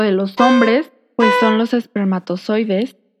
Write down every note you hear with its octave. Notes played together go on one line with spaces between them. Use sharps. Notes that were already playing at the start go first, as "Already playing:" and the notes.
C5
B4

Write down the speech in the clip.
de los hombres pues son los espermatozoides,